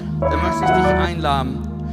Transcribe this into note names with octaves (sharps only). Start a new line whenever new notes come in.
E4 C#5
E4
F#5
F#3 E5
D5